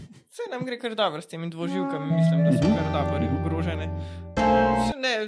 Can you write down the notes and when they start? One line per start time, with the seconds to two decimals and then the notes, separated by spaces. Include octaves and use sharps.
1.62 C#4
2.10 E3 E5
2.37 D5
2.62 F2 D#3 D4 G4
4.37 B1 A3 A#3 C#4 D4 A4 C5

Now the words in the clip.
vse nam gre kar dobro s temi dvoživkami, mislim, da so kar dobro ogrožene. Še ne,